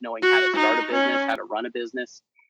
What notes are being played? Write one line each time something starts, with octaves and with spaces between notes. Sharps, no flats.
F#4
D#4
C#4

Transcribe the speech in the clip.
knowing how to start a business, how to run a business,